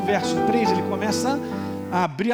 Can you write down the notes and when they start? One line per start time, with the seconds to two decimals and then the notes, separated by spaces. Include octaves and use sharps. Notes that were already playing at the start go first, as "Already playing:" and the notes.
Already playing: G2 E3 B3 G4 G5
0.08 F#5
0.22 E3 B3
0.37 G4 G5
0.65 G2 A4 A5
1.07 E3 B3
1.51 G2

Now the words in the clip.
verso 3, ele começa a a abrir